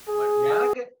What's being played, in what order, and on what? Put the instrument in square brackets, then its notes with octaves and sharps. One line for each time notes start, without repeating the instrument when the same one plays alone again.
[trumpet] G#4